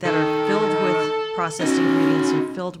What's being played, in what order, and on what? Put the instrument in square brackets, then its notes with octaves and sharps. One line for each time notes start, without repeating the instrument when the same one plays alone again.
[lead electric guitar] D#3 [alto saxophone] A4
[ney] C#4 [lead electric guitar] D#4 F#4